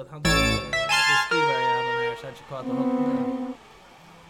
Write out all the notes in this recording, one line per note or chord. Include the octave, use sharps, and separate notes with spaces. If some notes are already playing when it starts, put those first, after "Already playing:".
A1 C#5 E6 A6 D7
E5
G#5 A5 C6 F6
A#4
B3 C4